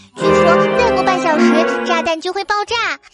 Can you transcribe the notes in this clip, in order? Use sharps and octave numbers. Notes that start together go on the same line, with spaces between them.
D#3 E3 G#3 G4 C5 D5
C4 E5 G5
A#3 C#4 F4
B4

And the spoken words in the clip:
据说再过半小时炸弹就会爆炸。